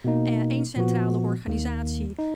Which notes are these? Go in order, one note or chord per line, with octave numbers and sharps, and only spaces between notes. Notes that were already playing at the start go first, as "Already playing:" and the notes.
B2 A#3 D#4
A#2 F3 B3 F#4
D#2 D#3 A#3
D#4